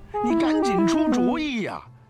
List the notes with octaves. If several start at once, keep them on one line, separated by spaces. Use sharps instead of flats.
G#4
E4
D#4
G4
E4
D#4
B3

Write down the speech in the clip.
你赶紧出主意呀！